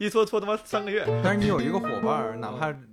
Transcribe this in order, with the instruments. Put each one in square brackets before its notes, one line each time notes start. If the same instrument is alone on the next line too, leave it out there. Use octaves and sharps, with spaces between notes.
[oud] G4
A#2 A4
[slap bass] G2 D3
A#3
[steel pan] D#5
A3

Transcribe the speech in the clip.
一拖拖他妈三个月。但是你有一个伙伴儿， 哪嗯怕